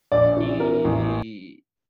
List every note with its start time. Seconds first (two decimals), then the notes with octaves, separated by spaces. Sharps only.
0.12 A#1 D5
0.37 E3
0.60 E3 A#4
0.85 A1